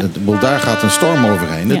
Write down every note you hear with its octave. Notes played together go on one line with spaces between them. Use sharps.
D4